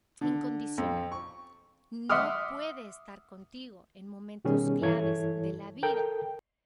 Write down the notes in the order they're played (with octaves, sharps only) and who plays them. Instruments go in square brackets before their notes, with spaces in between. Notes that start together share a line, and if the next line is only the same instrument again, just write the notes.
[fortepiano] D3
F2
C#6
E5 F#5 C6 D6 D#6 F6
[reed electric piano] B2 D#3 G3 C#4 G#4
G2 E3 E4 A4 C#5 G#6
A4 A#4 G5